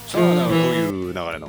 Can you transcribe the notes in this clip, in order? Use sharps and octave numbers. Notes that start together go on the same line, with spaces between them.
F3
E3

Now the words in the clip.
ああ、なるほど。そういういう流れの。